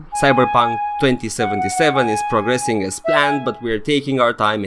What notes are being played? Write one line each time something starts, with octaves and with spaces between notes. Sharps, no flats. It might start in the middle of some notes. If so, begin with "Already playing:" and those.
G#5
F#5
F#5
F#5
G#5
E5
G#5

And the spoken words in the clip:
Cyberpunk 2077 is progressing as planned, but we are taking our time.